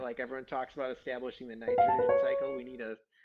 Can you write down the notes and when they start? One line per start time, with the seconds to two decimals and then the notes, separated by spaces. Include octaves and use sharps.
1.68 B4
1.78 F5
1.88 A5
1.99 B4
2.09 C#5